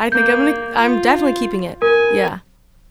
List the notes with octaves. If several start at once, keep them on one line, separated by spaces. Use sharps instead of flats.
A#3 G6
F4
A#4 G#5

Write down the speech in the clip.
I think I'm gonna. I'm definitely keeping it. Yeah.